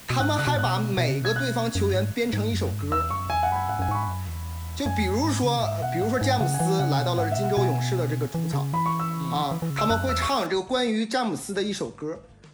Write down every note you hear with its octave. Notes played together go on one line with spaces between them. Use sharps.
B2
G#2 F#6
C#3 F#6
B2
G#2 F#6
B2
B2
C#3
B2 G#6
F#6
F#2
G#2
G#2
F#2
G#2
F#2
E2 E6
F#2 C#6
E2 G#5
F#5
F#2 B5
G#5
G#2 F#5
F#2 G#5
G#2 C#6
B5
F#2
E2
F#2 G#5
E2
F#2
G#2
C#3
B2
G#2 E5
B2 F#5
G#2 F#5
G#2 G#5
C#3 F#5
G#5
E3 F#5
C#3 F#5
F#5
B2
G#2 F#5
E5
B2
F#5
B2 G#5
E3
C#3
E3 B5
C#6
E6
E3
E3
C#3
E6
F#2 F#6
E2 E6
C#6